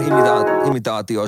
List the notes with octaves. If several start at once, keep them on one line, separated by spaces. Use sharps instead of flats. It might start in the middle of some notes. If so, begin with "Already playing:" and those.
Already playing: E4 G#4 B4
G#3 F#4
G#3
D#4 C#5